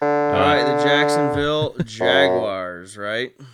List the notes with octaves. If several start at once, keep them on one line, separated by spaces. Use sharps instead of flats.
D3
F#2